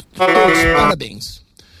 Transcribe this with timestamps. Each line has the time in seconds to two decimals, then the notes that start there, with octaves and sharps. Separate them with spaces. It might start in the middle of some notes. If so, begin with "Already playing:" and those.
0.20 F#3
0.27 E3
0.34 F#3
0.47 E3
0.74 D3